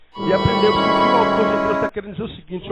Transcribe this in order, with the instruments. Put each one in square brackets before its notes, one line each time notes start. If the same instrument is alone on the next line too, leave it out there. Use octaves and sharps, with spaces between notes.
[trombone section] G#1 A2 G3 [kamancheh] B5 C#6
[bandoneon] G#3 C#4 E4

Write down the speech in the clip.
E aprendemos que o que o autor de Hebreus está querendo dizer é o seguinte,